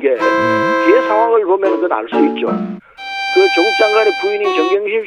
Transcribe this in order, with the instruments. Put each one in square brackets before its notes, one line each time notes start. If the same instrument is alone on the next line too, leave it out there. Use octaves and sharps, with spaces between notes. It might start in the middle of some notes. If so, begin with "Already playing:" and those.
[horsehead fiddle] E4 C5
[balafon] E4 A4 C#5 B5
A#3 D4 F#4 A4 D5 G#5
F#3 G#3 A3 F4
[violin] G5
F#4